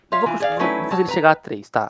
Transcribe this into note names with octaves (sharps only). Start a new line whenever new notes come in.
F4 C#5 E5 F5
E3 F4
G#4 D5 F5
F#3 A3 C#4 D#4 E4 B4
F#3 A5
B4 A#5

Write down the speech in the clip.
Eu vou- vou fazer ele chegar a três, tá?